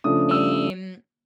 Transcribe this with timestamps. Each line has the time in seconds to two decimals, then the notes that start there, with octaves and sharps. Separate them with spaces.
0.04 C#3 F3 A3 D4 D#6
0.31 E6